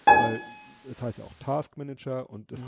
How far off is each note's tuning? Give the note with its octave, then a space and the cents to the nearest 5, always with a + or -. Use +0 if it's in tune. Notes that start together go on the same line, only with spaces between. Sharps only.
G#5 +25